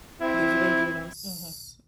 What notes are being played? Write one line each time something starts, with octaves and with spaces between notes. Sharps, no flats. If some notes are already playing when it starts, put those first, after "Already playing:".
C4 E4